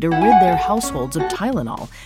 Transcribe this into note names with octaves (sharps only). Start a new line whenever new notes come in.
E4 F#5
G#5
F#5
A4
C#4
F#4 A4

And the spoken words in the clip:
to rid their households of Tylenol.